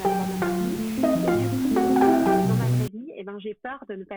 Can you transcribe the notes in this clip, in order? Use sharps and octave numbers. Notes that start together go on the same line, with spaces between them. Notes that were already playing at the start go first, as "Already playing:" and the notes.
F#3 G4 G5
F#3
F#3 F4 F5
A3
A3
C4
D#4 D#5
F3
F4 F5
A2
C4
A3
F#4 F#5
C4
F#5
G4 G5
E4
F#3 G4 G5
B2
B2